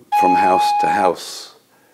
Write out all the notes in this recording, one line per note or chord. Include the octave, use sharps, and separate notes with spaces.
G#5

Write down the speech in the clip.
from house to house.